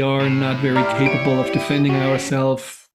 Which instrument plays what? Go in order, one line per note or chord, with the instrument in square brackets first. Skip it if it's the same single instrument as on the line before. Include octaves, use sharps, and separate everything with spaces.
[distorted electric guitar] A2
[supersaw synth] E4 G4 [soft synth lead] D5 [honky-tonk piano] A#5 F6
[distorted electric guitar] C#5 [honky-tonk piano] D7
[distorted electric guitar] D#5
[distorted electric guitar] C#4 G4 [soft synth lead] F#4